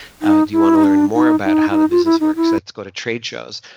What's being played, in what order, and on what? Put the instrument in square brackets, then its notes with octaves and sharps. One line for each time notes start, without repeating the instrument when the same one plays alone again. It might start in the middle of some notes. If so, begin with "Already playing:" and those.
[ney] D#4
E4
D#4
D4
D#4
D#4
E4
D#4
F4
E4
D#4
E4